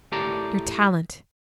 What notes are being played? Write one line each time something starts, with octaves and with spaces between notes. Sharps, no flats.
A2 G4 A#4 D5 A5 A#5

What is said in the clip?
Your talent.